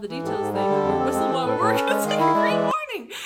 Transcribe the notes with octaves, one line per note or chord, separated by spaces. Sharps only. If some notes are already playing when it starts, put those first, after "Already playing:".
E3
G#2 G4 A4
G#2
G3 G4 A4
D3
F2
C4
G#3
E3
A2 A4 B4
A2
C#4
G#3
D#3 D#5 F5
E4
G#3 D5 E5
E3